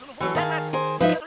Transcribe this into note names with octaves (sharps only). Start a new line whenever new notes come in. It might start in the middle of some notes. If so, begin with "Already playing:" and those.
E3 F#3 A4
D#3 G#4 F5 A5
G#4 A#4 C5
F3 D#4 B4 E5